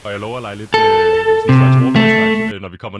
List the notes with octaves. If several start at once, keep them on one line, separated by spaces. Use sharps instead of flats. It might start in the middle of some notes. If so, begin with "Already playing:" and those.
A4
C3
A3